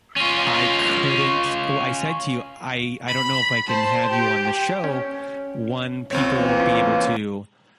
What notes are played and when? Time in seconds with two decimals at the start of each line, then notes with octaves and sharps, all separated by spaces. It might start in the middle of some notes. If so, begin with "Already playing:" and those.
0.16 C#4 F4
3.08 B5
3.67 C5 A5
4.10 G4
4.84 C#4
6.11 C#2 C4 C#5
6.36 E3 A#3
6.58 C#4 F4